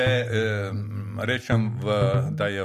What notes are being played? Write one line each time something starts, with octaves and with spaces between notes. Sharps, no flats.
A#2
G#2
A#2
C3
A#2
C3
C3
D#3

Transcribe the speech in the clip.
eh, rečem, v, da je